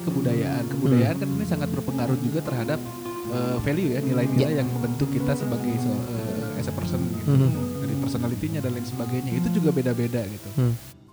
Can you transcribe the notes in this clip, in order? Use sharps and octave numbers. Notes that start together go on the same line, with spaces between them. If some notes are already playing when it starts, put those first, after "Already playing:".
Already playing: F3
C#3
C#3
F4
C#3
C#3
C#3
F2
A3
A3
C#4
D3
G#3
F4
B2
F4
F4
A2
D4
B1
A3
C#3
G#3
B2
B2
D2
C#3
B3
G#3
B2
B2
B1
A3
D3
F#2
F3
A2
F#2
F#2
B3
C#3
C#4
F#2
G#2
G#2
B2
B2
B1
F3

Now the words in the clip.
kebudayaan. Kebudayaan kan ini sangat berpengaruh juga terhadap eh, value ya nilai-nilai yang membentuk kita sebagai so, eh, eh, as a person gitu. Mhm. dari personalitinya dan lain sebagainya. Itu juga beda-beda gitu. Hmm.